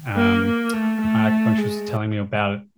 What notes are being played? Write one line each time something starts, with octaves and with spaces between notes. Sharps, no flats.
A#3
A#3
A3
A3
G#3